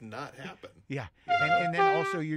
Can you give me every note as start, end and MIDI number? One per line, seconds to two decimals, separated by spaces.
1.30 1.68 77
1.78 2.15 67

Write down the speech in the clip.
not happen. Yeah, You and and then also you